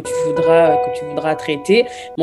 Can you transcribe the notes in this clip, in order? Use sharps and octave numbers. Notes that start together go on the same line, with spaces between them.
B4
B4
F#5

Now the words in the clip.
tu voudras, que tu voudras traiter. Mais